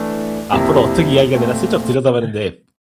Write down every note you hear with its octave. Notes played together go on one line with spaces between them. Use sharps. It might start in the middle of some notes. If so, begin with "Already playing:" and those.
Already playing: E3 A3 D4
F2 C3 G3 A#3 E4
A#2 A3 C4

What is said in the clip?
앞으로 어떻게 이야기가 되나 슬쩍 들여다봤는데